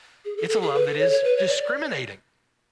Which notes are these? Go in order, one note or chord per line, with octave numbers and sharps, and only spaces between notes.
G#4
A4
A4
G#4
B4
A4
C#5
C#5
B4
C#5
D5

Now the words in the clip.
It's a love that is discriminating.